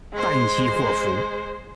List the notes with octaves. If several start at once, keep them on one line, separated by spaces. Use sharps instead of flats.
G#3 C5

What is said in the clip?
旦夕祸福。